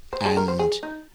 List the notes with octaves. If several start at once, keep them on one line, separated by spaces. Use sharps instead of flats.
C5
G#4
A#4
C5
G#4
D#4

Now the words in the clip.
and